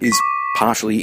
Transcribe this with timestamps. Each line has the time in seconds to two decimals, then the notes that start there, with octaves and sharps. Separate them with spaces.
0.04 B6
0.12 C#6
0.20 D6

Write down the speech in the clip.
is partially